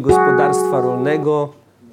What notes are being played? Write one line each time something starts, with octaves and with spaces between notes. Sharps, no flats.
F#4 G#4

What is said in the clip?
gospodarstwa rolnego,